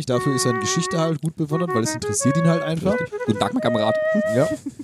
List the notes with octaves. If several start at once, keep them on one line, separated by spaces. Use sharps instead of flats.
F#4
F#4
F#4
D#4
G#4
C#5
B4
G#4
B4
G#4
B4
D#5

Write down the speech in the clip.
nicht. Dafür ist er in Geschichte halt gut bewandert, weil es interessiert ihn halt einfach. richtig. Guten Tag, mein Kamerad. Ja.